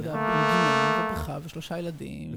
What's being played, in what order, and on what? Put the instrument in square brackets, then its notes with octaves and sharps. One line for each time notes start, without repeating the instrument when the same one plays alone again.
[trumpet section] A3 A#3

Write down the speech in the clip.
לא יודע, עם גינה ובריכה ושלושה ילדים.